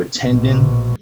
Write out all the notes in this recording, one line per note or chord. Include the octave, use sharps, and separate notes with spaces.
A#1 B2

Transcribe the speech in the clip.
a tendon,